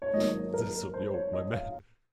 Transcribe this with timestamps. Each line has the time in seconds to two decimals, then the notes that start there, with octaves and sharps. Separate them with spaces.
0.02 C#5
0.13 G#1 G#2 F#3 A#3 D#5
0.54 A#4
0.94 C5
1.14 C#5
1.33 D#5
1.53 F5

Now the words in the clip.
sie ist so, yo, my man.